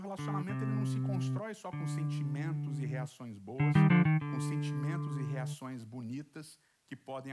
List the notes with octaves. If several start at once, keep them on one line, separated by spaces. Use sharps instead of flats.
D3
C3
D3
D3
D#3 G3
D3 F3
D#3
D3